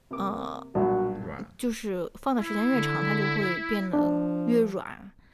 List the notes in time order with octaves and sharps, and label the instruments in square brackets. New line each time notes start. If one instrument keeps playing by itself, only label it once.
[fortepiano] C3 A#3 D6
[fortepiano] B1 G2 A#2 [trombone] F#4
[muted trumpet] E4
[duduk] D3
[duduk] F3 [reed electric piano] D4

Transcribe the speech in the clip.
呃，软，就是放的时间越长，它就会变得越软。